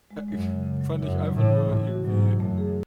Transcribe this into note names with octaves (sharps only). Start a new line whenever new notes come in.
G#3
F#2 G#3
C#3
C#3
F#3
F#2 E4
C#3
A2 E3
A3
A2 A3
F#4
G#2 F#3
E4
F#2 A3
G#4